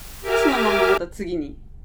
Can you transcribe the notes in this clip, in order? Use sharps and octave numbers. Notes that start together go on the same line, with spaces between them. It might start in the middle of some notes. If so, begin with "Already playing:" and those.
G4 A#4 E5 G#5 D6 F6